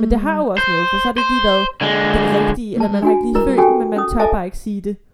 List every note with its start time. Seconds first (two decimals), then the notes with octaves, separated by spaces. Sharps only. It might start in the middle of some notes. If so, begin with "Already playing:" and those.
0.58 C5
1.18 C5
1.81 D3 G#3
2.80 A5
3.02 D4 F#4 G#5
3.35 E4 A#4 A#5
3.58 C#4 F#4 G4 A4 G5 G#5
3.96 C#4 D#6
4.19 A4 D#5 E5 G#5 A5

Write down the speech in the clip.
Men det har Mm. jo også noget, for så har det ikke lige været den rigtige, eller man har ikke lige Mm-mm. følt den, men man tør bare ikke sige det.